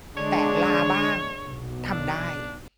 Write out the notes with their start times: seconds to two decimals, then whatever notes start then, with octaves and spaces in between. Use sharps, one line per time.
0.17 D3 G#3 D4 C#5
1.46 B1
1.92 D4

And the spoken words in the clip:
แต่ลาบ้างทำได้